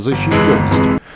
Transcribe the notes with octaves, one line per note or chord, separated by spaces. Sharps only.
G1
F2 C3 E3 G#3
G1
F2 C3 E3 G#3